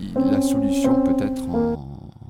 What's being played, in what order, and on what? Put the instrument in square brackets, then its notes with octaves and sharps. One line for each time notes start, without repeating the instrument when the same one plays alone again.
[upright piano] C4 [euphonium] C#4
[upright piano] C4
A#3